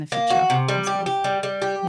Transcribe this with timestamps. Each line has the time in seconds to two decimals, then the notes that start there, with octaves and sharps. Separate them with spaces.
0.12 A#3
0.30 F#4
0.50 C3
0.68 G3
0.87 G4
1.06 G4
1.24 G3
1.43 G3
1.62 G4